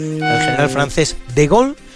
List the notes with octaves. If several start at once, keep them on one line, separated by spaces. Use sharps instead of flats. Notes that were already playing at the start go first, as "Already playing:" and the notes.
Already playing: D#3
F#5
C3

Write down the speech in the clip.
el general francés de Gaulle